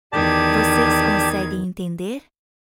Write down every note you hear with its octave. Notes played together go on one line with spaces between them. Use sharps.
E2 D#3 G4 D5 A5 G#6